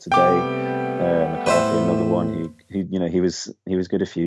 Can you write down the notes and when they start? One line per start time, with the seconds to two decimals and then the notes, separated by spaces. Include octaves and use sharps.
0.12 C3 G3 A3 B3 G5 D6
1.46 A2 B4 C5 E5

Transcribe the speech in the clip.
today. Uh, McCarthy, another one who, who, you know, he was he was good a few